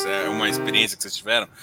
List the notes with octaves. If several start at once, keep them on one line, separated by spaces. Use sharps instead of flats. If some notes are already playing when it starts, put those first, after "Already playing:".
Already playing: G4
D#3
C3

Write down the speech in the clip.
É uma experiência que vocês tiveram?